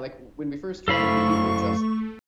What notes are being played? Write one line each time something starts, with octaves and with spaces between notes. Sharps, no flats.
F#2 A3 E4 A4 C5 F5 B5 C#6